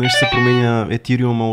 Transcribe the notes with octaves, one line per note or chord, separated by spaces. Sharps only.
F#5
D5
G5
F#4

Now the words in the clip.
нещо се променя Ethereum